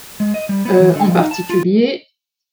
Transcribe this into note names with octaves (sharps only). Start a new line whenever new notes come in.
G#3
D#5
G3
B3
E3
D3
F3
D#4
A5
F4